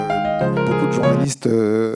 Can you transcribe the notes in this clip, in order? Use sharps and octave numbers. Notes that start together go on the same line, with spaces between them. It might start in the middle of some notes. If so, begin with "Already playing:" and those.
Already playing: D#3 G#3 G5
F5
D#5
C#3 F3 G#3 C5
A#4
G#4
C#3 F3 G#3 C#5